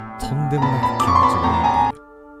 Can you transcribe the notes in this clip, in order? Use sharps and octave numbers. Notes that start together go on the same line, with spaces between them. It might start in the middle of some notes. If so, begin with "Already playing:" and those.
Already playing: A2
A2
A#5
A#2 A5 B5
A5 B5
D6
F3 C#6
C6
A5 B5
A2 A#5
A5
G#5 A#5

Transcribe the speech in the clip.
とんでもなく気持ちがいいんで、